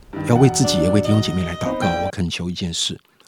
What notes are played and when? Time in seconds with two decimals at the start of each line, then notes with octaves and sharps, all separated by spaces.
0.13 G2 D#3
0.34 E1 F#5
0.64 D4
1.05 D#5
1.65 B3 C4 D#4
1.82 A#1 G5